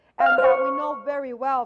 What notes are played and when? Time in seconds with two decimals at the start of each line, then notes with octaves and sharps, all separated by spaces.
0.20 F5
0.26 F6
0.32 F5
0.38 C5
0.44 C#6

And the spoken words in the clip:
and that we know very well.